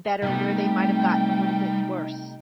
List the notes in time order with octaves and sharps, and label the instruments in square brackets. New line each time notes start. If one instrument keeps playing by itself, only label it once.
[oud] C3 A3 B3 [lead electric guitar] G3 [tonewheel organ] D#4 [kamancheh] G5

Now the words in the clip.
better, where they might have gotten a little bit worse.